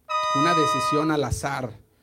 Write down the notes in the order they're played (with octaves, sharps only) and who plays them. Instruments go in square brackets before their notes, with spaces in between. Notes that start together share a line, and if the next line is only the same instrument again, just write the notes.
[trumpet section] D#5 B5 D#6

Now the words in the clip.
una decisión al azar,